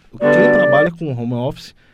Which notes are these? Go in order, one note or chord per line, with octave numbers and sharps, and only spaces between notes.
D3 G3 B3 F#4 D5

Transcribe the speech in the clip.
quem trabalha com home office